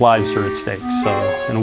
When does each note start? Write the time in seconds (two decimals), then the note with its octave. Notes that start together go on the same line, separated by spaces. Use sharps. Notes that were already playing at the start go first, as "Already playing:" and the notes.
0.14 A3 D#4 G4
0.81 B3
1.03 F#4 G#4 A4 G5 C6 C#6
1.20 C#5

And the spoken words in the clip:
lives are at stake. So, and